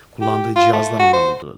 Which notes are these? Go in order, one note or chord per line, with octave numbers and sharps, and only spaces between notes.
G4
F4
A3
F#4
C5